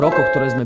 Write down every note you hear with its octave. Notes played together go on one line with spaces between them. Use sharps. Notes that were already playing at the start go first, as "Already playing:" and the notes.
E5
G#5
C5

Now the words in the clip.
rokoch, ktoré sme